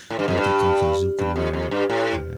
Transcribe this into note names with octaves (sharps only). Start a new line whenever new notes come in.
A2
G2
F2
G2
G2
F2
F2
G2
A2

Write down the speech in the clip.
Dat ik kan gaan zoeken naar eh,